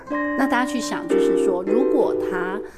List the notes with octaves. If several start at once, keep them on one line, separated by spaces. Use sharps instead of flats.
D4 D5 C6 A#6
C#4 D#4 F4 G4 G#4 A#4
D#4 F#4 G4 A4 B4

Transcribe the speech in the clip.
那大家去想，就是说如果他